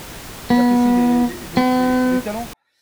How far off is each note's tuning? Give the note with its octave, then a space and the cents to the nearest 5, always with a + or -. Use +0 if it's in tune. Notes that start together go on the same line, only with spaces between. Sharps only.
B3 -25
B3 +45